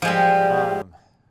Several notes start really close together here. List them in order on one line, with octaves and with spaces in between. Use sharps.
F3 G#3 G3